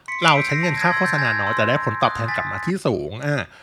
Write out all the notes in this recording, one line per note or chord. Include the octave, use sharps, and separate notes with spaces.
C6 B6 C#7
C7 D7
E6 G6 B6 C#7
A#6 C7
A5
G#6 A#6
C6 E6 G#6
G6 A6
G#5 G#6 A#6
C6 E6
A#5
D#6 F#6
G#5 A6 B6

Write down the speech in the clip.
เราใช้เงินค่าโฆษณาน้อยแต่ได้ผลตอบแทนกลับมาที่สูง อ่า